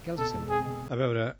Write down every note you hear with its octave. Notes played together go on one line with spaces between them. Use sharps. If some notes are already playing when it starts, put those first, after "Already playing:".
B2 A4
G#3
C4 G#4
B2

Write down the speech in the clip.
Què els sembla? A veure,